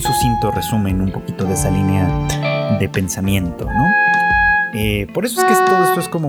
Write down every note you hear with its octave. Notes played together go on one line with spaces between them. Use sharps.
G#5
D3 G5
D5 E5 G5
G#5
F#4